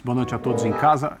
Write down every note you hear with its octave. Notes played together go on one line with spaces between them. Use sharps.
D#2 B2 F#4 C#5
B2 D3 G#3 A#3 B3
G4 A4 B4 D#5 E5 G#5